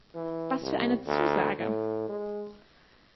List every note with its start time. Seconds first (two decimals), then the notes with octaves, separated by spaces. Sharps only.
0.15 E3
0.62 C2
1.06 D2
1.59 A2
2.09 G#3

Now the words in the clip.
Was für eine Zusage.